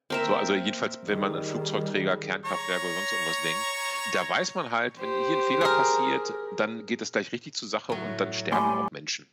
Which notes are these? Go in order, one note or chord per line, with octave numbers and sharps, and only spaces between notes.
A#3 C4 A#4 E5
D#3 G3 G#4
C#5 A#5 C#6
G4 C5
G#4 A#4
A2 F#3
G3 A3 G#5 B5 C6 D6